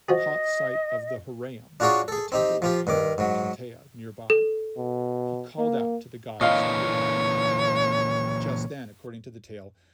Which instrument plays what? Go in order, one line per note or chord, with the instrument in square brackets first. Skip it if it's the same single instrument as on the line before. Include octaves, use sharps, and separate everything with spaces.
[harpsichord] F3 F#4 G#4 [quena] D#5
[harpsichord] D4 F4 F#4 G#4 C#5 D5
G#4 A4
C4 D#4 G4
F3 F4 G4
G2 D#3 D6
G#2 F#3
[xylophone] A4
[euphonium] B2
A#3
[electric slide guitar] A#2 D3 E3 [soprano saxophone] C#5 [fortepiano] D#5 F5